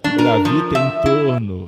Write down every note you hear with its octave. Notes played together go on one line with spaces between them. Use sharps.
D4
A#4
F3
E5
E4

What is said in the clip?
que gravita em torno